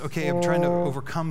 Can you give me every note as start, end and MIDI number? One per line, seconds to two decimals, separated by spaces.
0.23 0.87 53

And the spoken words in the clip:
okay, I'm trying to overcome